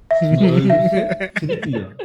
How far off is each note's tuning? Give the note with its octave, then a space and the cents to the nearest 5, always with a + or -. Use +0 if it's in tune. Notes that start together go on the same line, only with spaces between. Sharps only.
E5 -15
E5 +20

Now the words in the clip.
Şimdi öldürse yiyor.